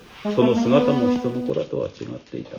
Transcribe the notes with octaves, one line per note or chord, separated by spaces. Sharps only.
G#3
A3
A#3
B3